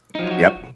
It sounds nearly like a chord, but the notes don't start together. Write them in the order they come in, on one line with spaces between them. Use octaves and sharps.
D#4 F3 F#3 F4 F#4